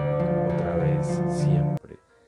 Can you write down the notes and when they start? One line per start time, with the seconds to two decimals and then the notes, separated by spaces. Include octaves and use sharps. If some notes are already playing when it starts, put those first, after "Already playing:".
Already playing: D2 D5
0.19 F3
0.49 D2
0.80 D3
1.09 F3
1.39 D3